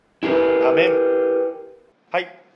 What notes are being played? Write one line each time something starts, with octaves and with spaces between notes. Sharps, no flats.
E4 G4 G#4 A#4 B4